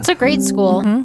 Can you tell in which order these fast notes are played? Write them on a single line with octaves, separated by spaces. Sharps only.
C#4 G3 C4